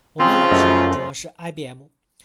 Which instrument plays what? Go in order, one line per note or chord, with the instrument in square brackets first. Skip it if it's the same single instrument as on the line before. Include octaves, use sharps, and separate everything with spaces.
[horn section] C#3 F3 [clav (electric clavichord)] C4 [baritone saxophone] F4
[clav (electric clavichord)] F#2 A3 D#5